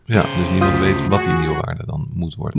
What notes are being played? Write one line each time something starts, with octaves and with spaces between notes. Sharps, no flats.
C#3 C5
D2 F4 D#6 G6 B6
F3 F#4 G#4